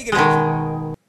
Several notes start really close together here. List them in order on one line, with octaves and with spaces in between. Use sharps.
G#3 B2 D#3